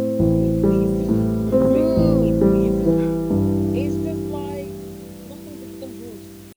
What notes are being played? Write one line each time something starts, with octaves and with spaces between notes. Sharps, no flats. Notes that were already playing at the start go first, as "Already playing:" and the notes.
Already playing: A2 C4
A1
G3
A2
C4
A1
G3
E3
G2